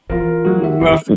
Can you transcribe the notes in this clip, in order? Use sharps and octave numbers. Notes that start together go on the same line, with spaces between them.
E3 F4 A#4
F#3 G#3 F#4
G4 E5 F#5
D#1 E2 G#3 E4